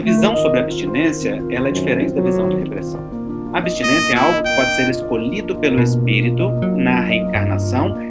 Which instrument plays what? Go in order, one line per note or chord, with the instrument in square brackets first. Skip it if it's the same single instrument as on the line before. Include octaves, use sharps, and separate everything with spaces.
[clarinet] A3
D#5
[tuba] F#2
F#3
[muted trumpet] D#5
E4
G5
[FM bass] B2
F#3
G2